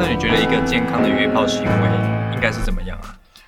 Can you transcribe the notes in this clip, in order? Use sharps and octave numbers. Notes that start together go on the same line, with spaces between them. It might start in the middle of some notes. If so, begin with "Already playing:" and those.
Already playing: D3 F3 B3 E4 B4
F2 E3 B3
B1 B2 G#3 C4
A1 A2 E3